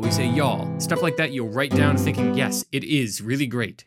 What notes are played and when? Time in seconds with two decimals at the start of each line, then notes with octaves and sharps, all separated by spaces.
0.03 G#2 C3 E3
0.96 B4
1.71 G2 F3 B3 C4 G4
2.18 G3 B3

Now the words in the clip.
We say y'all. Stuff like that. You'll write down thinking, yes, it is really great.